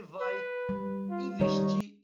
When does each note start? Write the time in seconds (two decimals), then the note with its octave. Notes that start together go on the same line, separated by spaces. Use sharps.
0.20 B4
0.69 G3
1.10 F4
1.40 D#3 G3 D#4 C#5